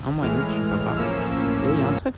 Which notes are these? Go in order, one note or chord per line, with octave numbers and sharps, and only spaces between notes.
A2 E3 G#3 F6
A2 F3 A#3 C#4 E6